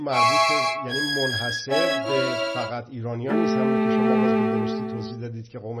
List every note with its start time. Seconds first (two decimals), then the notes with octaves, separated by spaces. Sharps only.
0.14 E5 G#5 C#6 E6 C7 D7
0.91 G#6
1.70 C#4 E5 G#6
2.03 E4 C#5 F6
3.29 A3 G4